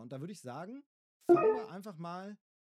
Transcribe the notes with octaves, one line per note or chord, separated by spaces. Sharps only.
F4
D#5
A4